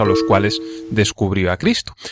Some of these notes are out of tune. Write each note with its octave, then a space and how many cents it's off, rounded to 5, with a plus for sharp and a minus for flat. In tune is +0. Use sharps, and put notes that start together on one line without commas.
E4 -15 A4 +45 C#6 +0